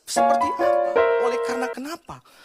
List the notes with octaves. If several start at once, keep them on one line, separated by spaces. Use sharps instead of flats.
A#3 C#5 F5 G#5
B5
F4 C#5 D5
A#4 C5 E5